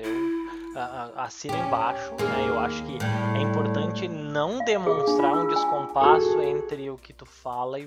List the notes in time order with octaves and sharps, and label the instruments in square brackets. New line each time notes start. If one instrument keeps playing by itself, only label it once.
[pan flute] E4
[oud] C#4 G4
D#2 A#3 G#4
A2 G3
[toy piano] F5
G#4
D4
F4
E6
G#5
[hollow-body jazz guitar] F#4 G#4 A4